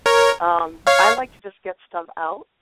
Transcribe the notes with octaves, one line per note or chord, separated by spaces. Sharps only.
A#4 C#5
C#5 F5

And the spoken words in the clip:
um i like to just get stuff out